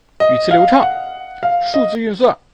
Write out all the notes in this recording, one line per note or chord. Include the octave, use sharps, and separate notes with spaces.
D#5
F5
F#5
F5
D#5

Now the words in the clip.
语词流畅、数字运算、